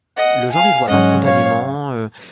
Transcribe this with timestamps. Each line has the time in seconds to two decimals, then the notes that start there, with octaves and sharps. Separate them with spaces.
0.17 D#5 F#5
0.52 F5 G#5
0.88 G#2 F#3 C#4 D#5 F#5
1.23 C#5 F5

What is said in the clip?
le genre il se voit pas spontanément euh,